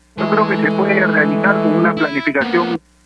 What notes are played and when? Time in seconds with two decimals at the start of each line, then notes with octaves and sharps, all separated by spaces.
0.18 E3 G#3 A3
1.97 E4
2.41 A#3 B3